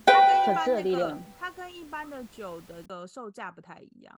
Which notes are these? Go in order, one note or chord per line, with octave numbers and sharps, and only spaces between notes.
B4 G5